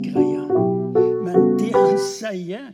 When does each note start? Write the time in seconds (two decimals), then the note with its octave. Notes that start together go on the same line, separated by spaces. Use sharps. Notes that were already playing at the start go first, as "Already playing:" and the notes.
Already playing: C#3 G3 B3
0.15 D4 F#4
0.50 F#4
0.55 B2 F#3 B3 E4 G4
0.95 F#4 A4
1.34 C#3 G3 B3 F#4 A4
1.74 G4 B4